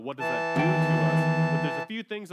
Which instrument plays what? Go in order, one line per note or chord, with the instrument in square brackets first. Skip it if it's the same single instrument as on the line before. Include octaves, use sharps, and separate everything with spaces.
[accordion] E3 A5
[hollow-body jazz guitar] E2 G5 [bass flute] D#3